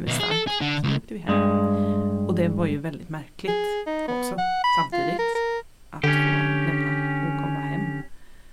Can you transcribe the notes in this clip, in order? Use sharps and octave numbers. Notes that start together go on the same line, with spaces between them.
B2 D#3
G#4
A4
G#4
D3
C#2 C#3
G2 G#3
G#4
D#4
B3
F#5
B5
F4
A#4
A#4
D3 C#4 G4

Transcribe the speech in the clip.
mig stark. Så då åkte vi hem. Och det var ju väldigt märkligt också samtidigt att få lämna och komma hem.